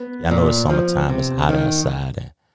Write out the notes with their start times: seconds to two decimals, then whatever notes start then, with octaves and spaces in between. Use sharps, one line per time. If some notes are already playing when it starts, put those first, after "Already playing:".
Already playing: B3
0.31 A#2
0.70 F3
1.09 C3
1.49 D#3